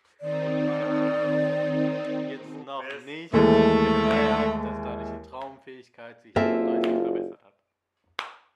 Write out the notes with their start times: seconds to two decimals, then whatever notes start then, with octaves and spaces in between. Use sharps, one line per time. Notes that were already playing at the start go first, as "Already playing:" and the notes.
0.20 D#3 C4 D#4 D5
3.33 D#2 E3 G#3 A3
6.36 F#1 A#3 C4 F4 A4 E5 G#5